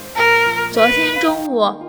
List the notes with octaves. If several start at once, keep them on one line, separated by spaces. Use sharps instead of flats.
A#4
B4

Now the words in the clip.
：“昨天中午，